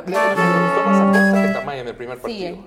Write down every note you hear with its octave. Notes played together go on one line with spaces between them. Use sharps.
A3 D5
F3 C#4 A4
G3
G#6
E5